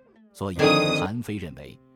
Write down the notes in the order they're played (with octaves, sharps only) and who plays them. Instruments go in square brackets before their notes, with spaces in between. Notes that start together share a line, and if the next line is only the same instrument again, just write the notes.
[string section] F2 D#6 [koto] D3 D#3 G#4